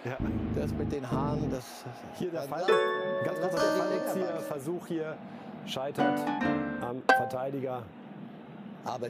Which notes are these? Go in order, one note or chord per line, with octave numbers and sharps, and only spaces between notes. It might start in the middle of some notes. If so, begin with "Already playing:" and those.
G#1 D#2 A2
E1 C3 D#3 A3
F#4 A4 B4 C#5 A6
D4 D#4
G2 D3 A3 B3 D4 F#5
G#3 D4 G#5
D#2 D3 C4 C5 F5
C5 E5 G5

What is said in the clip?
Ja. Das mit den Haaren, das... Hier der Fall, ganz kurz der Fallrückzieher, Versuch hier scheitert am Verteidiger. Aber